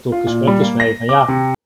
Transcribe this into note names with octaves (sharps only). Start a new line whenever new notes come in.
F4
A#2
G3
A#3
A#6
D6
C3